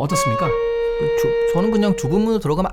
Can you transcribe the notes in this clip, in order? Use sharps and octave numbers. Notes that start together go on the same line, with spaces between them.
C#5
A#4